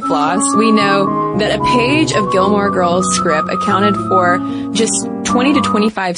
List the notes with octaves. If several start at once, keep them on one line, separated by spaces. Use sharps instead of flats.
C#4 E6
D#6
C#4
C#6
G#3 D6
C#6
D#3 D6
C#6
G#3 C6
C#2
C#2 B5
B2
B3 C6
C#6
F#2 C6
B3 D6
D6
F#3
D#6
F3 E6
D6
D#6
F3
D#6
A2 E6
F3 D#6
C#4
A#3
G3
A#3
G2 D6
C#6
G2 D6
D#6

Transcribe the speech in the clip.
Floss, we know that a page of Gilmore Girls script accounted for just 20 to 25